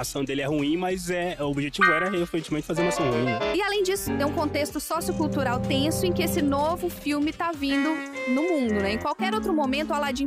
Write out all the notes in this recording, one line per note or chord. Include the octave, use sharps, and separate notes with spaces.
D6 D#6 F#6 G6 A#6 C7
B3 D5 A5
D4 F4 C#5
D#3 G3
C5 F5
G#3 D4 E4
G3
F#2 C#3 A#3 C#4 G4 G#4
F#1 F2 A#2 G3 C4
C#4
C5
F2
A3 C#4 G#4